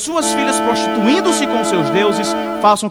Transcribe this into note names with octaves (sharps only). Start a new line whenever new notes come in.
A3 D4 E4 F4